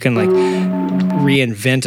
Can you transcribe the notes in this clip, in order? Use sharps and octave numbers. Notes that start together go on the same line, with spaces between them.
F#3 F#4
C#4
F#3
C#4
F#3
C#4